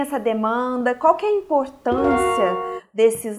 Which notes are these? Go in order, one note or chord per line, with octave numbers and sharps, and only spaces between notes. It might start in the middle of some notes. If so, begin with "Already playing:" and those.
F#4
A#4
F5
F#4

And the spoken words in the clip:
essa demanda, qual que é a importância desses